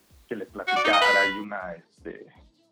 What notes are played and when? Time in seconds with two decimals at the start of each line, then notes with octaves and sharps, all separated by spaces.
0.68 F#4
0.76 D5
0.85 D#4
0.93 D#5
1.02 B4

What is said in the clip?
que les platicara y una este